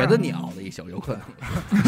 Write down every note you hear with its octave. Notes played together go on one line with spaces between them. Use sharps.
D3
F3
B3